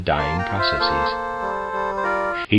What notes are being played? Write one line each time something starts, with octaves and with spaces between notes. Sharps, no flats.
A#5
A#3 A5 C6
G5 A#5
F4
C5 E5
A#3 A4 C5
A#3
G3
G3
C5
F4 A#4 D5